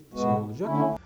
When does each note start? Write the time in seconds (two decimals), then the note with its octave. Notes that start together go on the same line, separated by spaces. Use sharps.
0.14 B2 G#3 B3 F#4
0.63 D3 A3 C#4 E4